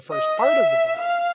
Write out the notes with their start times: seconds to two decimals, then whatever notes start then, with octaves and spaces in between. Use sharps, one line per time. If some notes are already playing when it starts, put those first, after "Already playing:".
0.11 D#5
0.40 E5
0.96 F5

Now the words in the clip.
first part of the book,